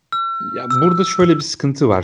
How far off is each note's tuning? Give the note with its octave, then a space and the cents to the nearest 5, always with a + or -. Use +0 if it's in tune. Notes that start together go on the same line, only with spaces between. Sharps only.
E6 +40
E6 +5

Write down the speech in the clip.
Ya burada şöyle bir sıkıntı var.